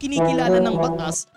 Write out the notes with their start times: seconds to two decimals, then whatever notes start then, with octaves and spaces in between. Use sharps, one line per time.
0.16 E3
0.45 F#3
0.73 E3